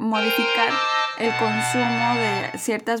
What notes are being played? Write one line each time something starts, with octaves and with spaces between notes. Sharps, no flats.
A#4 C5 G5 G#5 A#5 C6
C5 D#5 A5 D6 E6
B2 F#5 A5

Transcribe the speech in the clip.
modificar el consumo de ciertas